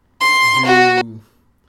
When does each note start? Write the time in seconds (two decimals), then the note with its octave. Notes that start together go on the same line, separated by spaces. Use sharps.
0.21 C6
0.65 F#4